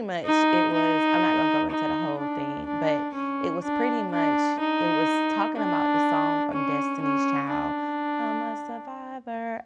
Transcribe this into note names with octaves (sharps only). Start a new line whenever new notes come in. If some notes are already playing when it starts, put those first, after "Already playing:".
D#4
D#4
D#4
D4
D4
C#4
D4
D4
D#4
D4
C#4
C#4
D4